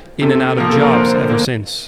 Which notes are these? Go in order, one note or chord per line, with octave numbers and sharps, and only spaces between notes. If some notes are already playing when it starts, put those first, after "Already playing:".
C3 A4
F3 A#3 A#4
A4
A#4
D3 C5
A#3